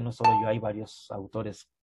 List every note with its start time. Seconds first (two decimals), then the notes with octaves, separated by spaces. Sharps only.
0.24 A5